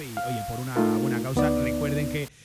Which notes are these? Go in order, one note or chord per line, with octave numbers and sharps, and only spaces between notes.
F5
A3 D#4 F4 A#4
D2 B3 D#4 D5